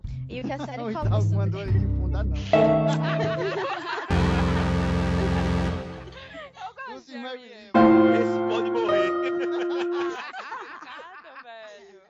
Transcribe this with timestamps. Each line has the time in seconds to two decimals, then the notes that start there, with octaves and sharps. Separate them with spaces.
0.04 C3
1.02 G#2 E3
1.65 C2 G2
2.53 D#3 A3 C#4 E5
4.10 C2 F2
7.74 A2 F4 C5 F5
8.89 D#5